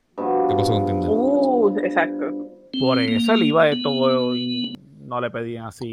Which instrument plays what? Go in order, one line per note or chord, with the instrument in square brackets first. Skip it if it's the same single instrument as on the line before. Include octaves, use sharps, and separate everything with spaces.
[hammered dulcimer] G2 B2 F3
[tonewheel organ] C4
A#3
B3